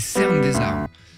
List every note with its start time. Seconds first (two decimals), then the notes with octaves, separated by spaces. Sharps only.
0.15 G3 B3
0.55 D2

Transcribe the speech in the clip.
cernes des arbres.